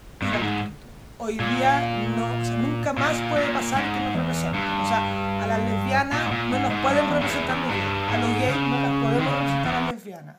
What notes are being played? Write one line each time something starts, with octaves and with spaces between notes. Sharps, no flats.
G2
A#2
G#2
A#2
A#2
A#2
G#2
E2
G2
A#2
G#2
A#2
G#2
G#2
G2
E2
G2
E2
E2
G2
G#2
C#3
D#3
C#3
E2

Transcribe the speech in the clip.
ir a los territorios. Hoy día no, o sea, nunca más puede pasar que nos representen. O sea, a las lesbianas no nos pueden representar los gays. A los gays no las podemos representar las lesbianas.